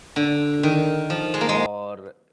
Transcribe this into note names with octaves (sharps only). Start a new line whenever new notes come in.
D3
D#3
F3
G#3
A#3
G#3